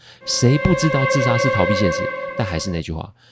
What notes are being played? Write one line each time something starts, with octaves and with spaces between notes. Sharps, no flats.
C5 C#5